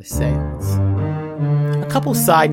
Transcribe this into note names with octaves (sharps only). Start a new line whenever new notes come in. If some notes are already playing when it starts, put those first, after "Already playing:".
D2
G2
D#3
D3
A#3